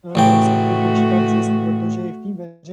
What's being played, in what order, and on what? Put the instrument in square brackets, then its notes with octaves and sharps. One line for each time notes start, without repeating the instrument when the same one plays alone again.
[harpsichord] A1 C#3 G5 [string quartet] A3 F#4